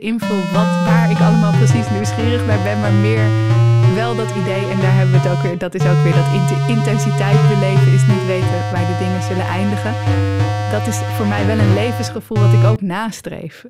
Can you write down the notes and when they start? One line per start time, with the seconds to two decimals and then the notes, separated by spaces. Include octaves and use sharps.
0.22 G3
0.54 F3
0.87 E3
1.16 F3
1.21 E3
1.54 C3
1.70 G#2
1.86 G#2
2.03 G#2
2.19 G2
2.51 G#2
2.84 A2
3.17 A2
3.50 A#2
3.83 B2
4.81 C3
5.14 C#3
5.80 D3
6.12 C#3
7.32 D3
7.44 C#3
7.76 C3
8.09 B2
8.42 G#2
8.75 G#2
10.07 G2
10.40 G#2
11.38 G2
11.59 A2
11.71 G#2
12.36 A#2